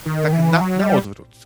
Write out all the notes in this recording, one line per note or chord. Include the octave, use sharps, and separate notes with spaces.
D#3
E3
F#3
G3